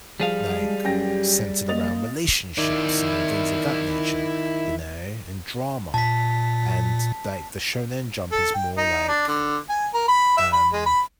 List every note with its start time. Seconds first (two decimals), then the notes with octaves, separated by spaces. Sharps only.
0.20 F3 G3 G#4 F5
0.55 G#3
0.84 F#2 G4 G5 A#6
1.68 A#3 D#5 A6 F7
2.58 D#3 E4 D5
5.94 A#2 A5 B6
8.32 A4
8.54 G5
8.77 D#4
9.08 D4
9.28 D3
9.69 G#5
9.94 A#4
10.08 B5
10.37 E5
10.53 B5
10.73 G#3
10.86 B5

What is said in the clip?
like centered around relationships and things of that nature, you know, and drama. And like the Shonen Jump is more like um